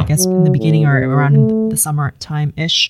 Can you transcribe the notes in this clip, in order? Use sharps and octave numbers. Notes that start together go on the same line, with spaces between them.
F#3
A2
C3
A3